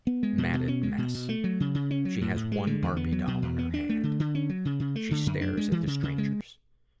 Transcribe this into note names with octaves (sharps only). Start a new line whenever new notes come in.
B3
G#3
B2
B2
C#4
G#3
B2
B2
A3
F#3
C#3
C#3
C#4
F#3
A2
A2
G#3
D3
E2
B3
F#3
B2
E2
B3
D4
A3
D3
D3
C#4
F#3
C#3
C#3
A3
D3
F#2
D4
G#3
E3
C#3
C#3
G#3